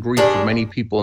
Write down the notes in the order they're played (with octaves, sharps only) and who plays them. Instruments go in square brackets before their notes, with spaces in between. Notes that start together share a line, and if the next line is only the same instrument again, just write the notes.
[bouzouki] D#3 G3 D4 G#4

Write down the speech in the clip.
grief for many people